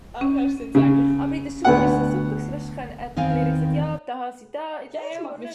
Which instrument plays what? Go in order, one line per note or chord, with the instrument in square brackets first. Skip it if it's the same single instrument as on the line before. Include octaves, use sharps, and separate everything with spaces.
[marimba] C#4
[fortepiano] C#3
D2 B3 F#5
[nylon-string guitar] E2 D#3 C4 F5 G#5